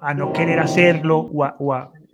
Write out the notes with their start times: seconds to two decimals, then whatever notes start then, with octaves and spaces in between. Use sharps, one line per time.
0.17 A2 C3 D#3 F#3
0.34 A#5 B5 F6
0.51 C#3 E3 F3
1.11 A#3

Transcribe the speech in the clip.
A no querer hacerlo o a,